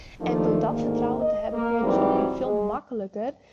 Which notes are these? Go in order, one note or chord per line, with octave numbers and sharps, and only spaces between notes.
D#2 D#3 F3 A3 D4
D2 G#2 D#3 A#3
D#5
A#3
G#2 E3 F#3 G3 C4 F#4
G#3